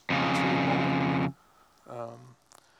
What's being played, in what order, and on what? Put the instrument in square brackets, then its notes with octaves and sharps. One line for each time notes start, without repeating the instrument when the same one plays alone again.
[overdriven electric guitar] F2 C#3